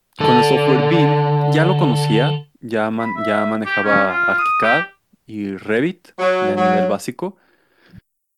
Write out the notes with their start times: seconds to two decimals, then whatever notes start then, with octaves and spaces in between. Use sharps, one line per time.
0.20 D3 A4
2.99 B5
3.17 E5
3.66 G4
3.84 C#4
4.09 F4
4.38 D#6
4.62 G4
6.18 F#3
6.56 F#3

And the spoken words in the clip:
con el software BIM. Ya lo conocía, ya, man- ya manejaba ArchiCAD y Revit de a nivel básico,